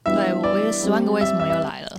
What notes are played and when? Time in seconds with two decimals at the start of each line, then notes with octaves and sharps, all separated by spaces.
0.06 E3 G3 B3 D4 F#4 E5
0.44 D5
0.83 G3 C4 G4
1.21 E5
1.40 E5
1.50 E5